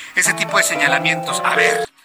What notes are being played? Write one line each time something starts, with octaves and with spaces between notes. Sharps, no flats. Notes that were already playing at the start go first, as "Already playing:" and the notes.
E3 A3
D5 E5
D#4 B4 F5 D7
E3 C5 G5 E7
F3 F#3 D5
A4 A#4 F5 G#6